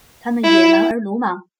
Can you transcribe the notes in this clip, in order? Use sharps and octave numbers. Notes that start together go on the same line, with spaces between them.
E4